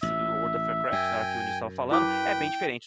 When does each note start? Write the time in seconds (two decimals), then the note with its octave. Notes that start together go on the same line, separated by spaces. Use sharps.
0.03 A1 E5
0.92 F#2 G5 G#5
1.91 E4 B4 G5 D6